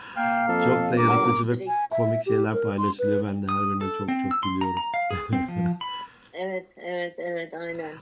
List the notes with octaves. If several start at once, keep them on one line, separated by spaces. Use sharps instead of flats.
A#3 F5 G5
F2 A4
G1 A#4 D6
G#5
E5
G4
A#4
C6
B4
D#6
A4
C4
E6
C6
A#5
A#5
F5
G#4
C4
F3
B5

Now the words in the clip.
çok da yaratıcı Hayat ve direkt- komik şeyler paylaşılıyor. Ben de her birine çok çok gülüyorum. Evet, evet, evet, aynen.